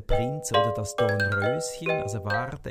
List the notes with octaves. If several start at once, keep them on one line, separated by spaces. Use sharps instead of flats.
B4 D#5 G5
G#4 D5 F5 C6
B4 D5 G5 D6
G#6
G6
F6
B4 D#5 G5
G4 B4 D#5 G5
C5 F5 G6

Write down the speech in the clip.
Prinz oder das Dornröschen? Also warte